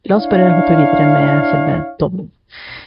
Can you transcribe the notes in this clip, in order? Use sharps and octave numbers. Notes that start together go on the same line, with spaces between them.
D4 E4 C#5 F5